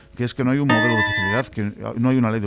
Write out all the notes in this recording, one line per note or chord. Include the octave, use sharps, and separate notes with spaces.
D#4 A5 B5 A6